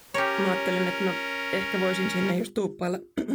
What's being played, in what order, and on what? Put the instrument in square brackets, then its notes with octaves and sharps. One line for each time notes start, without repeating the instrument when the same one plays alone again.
[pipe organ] C#4 A#4 [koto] G4 C#5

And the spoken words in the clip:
mä ajattelin, että mä ehkä voisin sinne just tuuppailla